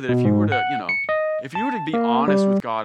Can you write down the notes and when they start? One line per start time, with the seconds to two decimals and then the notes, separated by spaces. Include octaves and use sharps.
0.09 B2
0.25 G#2
0.52 F#5
0.89 C#7
1.09 D#5
1.55 A5
1.93 A#3
2.28 G3